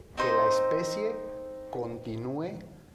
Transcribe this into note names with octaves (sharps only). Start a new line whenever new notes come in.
C4 D#4 C5